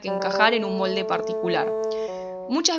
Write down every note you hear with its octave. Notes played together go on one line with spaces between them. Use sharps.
G3
G3
G3
A3
F#3